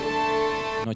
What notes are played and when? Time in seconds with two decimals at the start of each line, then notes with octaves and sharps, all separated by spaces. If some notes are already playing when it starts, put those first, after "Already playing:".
Already playing: A3 D4 A4 A5 C6